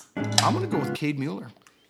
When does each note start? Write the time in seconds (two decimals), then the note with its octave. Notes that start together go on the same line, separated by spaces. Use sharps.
0.17 A2 G#3 D4
0.72 C#3 G#3 B3 D4 F4